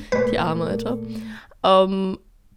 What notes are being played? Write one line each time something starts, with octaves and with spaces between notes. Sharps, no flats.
A#2 A3 A#3 B4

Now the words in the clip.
Die arme Alter. Ähm,